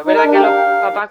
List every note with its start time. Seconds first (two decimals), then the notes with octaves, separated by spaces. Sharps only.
0.05 D#4
0.14 A#4
0.24 D4
0.33 G4
0.43 F5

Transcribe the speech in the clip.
Es verdad que a los papás